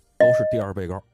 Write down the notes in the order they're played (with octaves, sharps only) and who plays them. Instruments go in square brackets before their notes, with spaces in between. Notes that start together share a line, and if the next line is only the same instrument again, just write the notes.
[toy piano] D#5